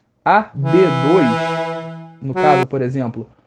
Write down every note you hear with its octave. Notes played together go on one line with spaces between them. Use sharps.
E3
F#3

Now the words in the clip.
AB2, no caso, por exemplo,